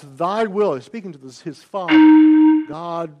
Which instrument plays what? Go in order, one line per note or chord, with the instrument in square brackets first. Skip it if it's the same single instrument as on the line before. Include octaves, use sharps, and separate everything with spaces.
[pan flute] D#4